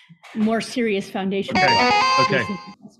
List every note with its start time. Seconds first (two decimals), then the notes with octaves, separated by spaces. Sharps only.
1.56 F#4
1.68 A#4
1.79 B3
1.90 G#4
2.02 C5